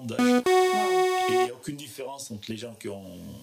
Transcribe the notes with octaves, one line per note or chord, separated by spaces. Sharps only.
B3
F#4